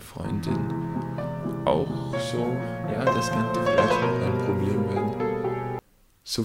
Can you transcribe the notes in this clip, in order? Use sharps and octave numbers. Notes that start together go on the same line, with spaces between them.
E2
C3 E3 G#3
E2
C3 E3 G#3
E2 D5
C3 E3 G#3
E2
C3 E3 G#3
A#2 C#5
F3 A3
A#2
F3 A3
A#2 C5
F3 A3
A#2
C#5
F3 A3 C5
B4
B2 A#4
G3 A#3
B2
G3 A#3
B2 G#4
G3 A#3 A4
B2 G4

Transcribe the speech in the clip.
Freundin. Auch so, ja, das könnte vielleicht noch ein Problem werden. So